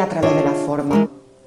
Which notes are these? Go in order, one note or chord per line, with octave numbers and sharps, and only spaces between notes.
D4 F4 G#4 C#5 D#5 E5
E3 G#3 A#4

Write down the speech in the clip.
a través de la forma.